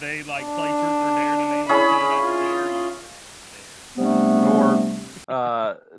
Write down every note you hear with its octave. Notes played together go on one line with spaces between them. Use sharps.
D4
C#4 E4 G#4 B5
F4
C3 G3 A3 B3 C4 D4